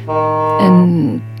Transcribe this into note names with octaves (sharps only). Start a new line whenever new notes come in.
D#3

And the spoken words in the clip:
En